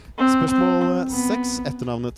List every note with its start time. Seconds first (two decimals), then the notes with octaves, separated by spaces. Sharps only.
0.18 C4
0.50 C4
1.12 B3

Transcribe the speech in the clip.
Spørsmål seks. Etternavnet